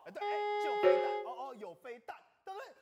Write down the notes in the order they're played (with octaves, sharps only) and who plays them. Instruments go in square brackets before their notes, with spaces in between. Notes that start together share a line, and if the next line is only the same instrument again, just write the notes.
[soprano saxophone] G#4
[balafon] F#4 C5 C#5